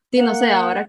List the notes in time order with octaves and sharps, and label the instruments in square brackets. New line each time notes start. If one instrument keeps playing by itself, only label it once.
[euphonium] A#3 [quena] F#5